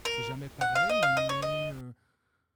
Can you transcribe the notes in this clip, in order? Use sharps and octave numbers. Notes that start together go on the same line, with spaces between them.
A#4
F#5
F5
D#5
F5
D#5
C#5
D#5